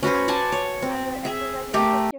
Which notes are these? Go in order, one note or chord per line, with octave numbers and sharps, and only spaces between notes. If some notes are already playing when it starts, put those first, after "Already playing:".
C#4 F#4 B4 C5
D5 F#5 G#5 A5
C#5
C4
G#4 E5
A3 G4 A#4